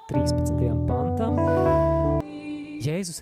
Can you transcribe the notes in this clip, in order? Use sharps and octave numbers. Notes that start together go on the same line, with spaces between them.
E2 B2 D4
E2 B2
F#2 D3 B3
F#2 D3 D4
E4
B4
F#4
D2 D3 E4
D3